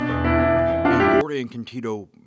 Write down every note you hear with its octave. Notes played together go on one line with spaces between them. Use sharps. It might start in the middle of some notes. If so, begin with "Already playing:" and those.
Already playing: B2 D4
E2
E2 E4
B3 E4
E3
F2
F2 D4 F4
G3 E4 G4